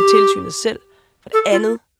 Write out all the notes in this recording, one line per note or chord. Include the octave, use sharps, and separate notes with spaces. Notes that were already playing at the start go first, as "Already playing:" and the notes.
Already playing: G4
A4
F4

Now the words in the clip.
er tilsynet selv. For det andet,